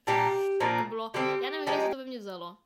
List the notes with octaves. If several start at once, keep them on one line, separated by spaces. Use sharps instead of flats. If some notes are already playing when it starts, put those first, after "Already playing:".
A#2 G3 A#3 D4 G4
A#2 F3 A#3 D4
D3 G3 C4 G4
F3 G#3 D#4 G4